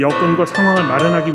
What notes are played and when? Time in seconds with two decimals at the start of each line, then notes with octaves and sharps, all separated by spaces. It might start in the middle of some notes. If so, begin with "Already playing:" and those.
0.10 A2 E3 A3 C4 E5
0.55 A5
0.76 A2 E3
0.99 D#5